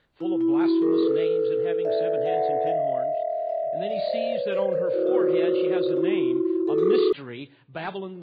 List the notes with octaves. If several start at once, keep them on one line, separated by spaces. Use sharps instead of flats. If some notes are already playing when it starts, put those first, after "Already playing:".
E4
E4
E4 F#4
G#4 A#4
A4 B4
D5 E5
E5 F#5
E5
D#5 F5
D5 E5
D5
D#5
C5 D5
B4 C#5
C5 D5
A#4 C5
E4 F#4
F#4
F4
F4
E4 F#4
A4
F#4 G#4